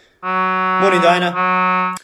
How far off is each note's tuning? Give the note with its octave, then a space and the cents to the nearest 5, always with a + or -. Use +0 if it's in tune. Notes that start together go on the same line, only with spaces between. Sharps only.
F#3 +10
F#3 -15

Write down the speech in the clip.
Morning, Diana.